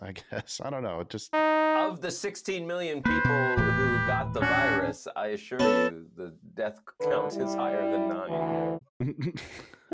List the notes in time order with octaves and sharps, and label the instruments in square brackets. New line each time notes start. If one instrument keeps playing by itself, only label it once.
[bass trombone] D#4
[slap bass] D2 A#3 [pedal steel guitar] B4 [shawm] C5
[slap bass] B2
[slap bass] D#1 A2 E3 [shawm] G4
[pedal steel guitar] C#4 D4 [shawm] F#4
[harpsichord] B3 C#4 B4 [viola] A4 A5
[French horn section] D3 D#3 B4
G3 E4
D2 E3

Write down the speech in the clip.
I guess I don't know. It Just Of the 16 million people who got the virus, I assure you the death count is higher than nine.